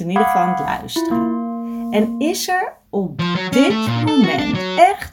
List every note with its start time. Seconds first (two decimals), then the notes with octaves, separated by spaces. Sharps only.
0.16 F5 F#5 B5 D6 D#6 G#6
0.96 E4 F4
1.11 A#3 C6
3.19 F3
3.35 F#3
3.53 C#4
3.70 A3
3.87 A#2
4.07 A4
4.23 F#4
4.38 D4
4.55 F#3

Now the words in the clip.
in ieder geval aan het luisteren. En is er op dit moment, echt